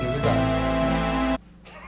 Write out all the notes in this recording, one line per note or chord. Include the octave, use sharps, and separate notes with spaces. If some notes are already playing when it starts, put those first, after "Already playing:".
Already playing: A1 E5
A2 E3 C4
A1
A2 E3 C4
E5